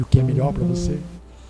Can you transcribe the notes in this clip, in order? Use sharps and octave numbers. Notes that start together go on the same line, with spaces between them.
C3
D3
D#3
G3
F3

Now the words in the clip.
o que é melhor para você?